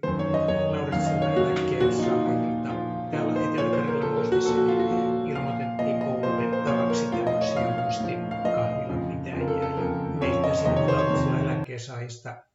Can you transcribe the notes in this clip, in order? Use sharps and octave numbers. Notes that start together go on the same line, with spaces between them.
F#2 D#3 C5
C#5
D#5
F#2 D#3 C#5
F#2 D#3 F5
D#5
C#5
F#2 D#3 F#4
A#2 F3 F#4
D#4
F4
A#2 F3
A#2 F3 F4
A#2 F3 D#4
C5
A#2 F3 C#5
C5
A#4
A#2 F3 A4
A#4
F#4
A#2 F3 A4
F#4
F4
F#4
A#2 F3
A#2 F3 F5
A#2 F3 D#5
D#5
A#2 F3 C5
A#4
C5
A#2 F3 C#5
A#4
A2 F3 F4
D#5
C#5
A2 F3 F5
F5
A2 F3
F5
A2 F3 D#5
F2 C#3 F3
F2 C#3 F3 F4
A#4
A4
A4
F2 C#3 F3 A#4
F2 C#3 F3 C#5
D#5
F2 C3 D#3 D#5
C#5
C5
C#5
F2 C3 D#3